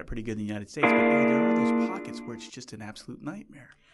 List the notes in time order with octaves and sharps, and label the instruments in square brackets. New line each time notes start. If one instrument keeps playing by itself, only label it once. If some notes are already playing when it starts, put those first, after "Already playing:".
[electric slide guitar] A#3 D4 E4 F4 G#4 A#4